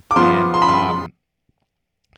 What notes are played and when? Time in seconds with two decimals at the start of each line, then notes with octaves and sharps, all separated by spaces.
0.11 D6
0.16 F3 B3 F4 C6
0.54 C6
0.62 B5
0.68 C6